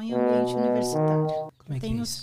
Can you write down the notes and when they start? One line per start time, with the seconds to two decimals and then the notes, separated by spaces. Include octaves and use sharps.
0.11 B2
0.52 B2
0.93 D#3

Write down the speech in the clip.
em ambiente universitário. Como é tem é uns isso?